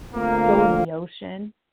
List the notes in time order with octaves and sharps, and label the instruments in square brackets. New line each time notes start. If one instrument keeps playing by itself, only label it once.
[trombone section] D3 A3 C4 F4 [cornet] A#3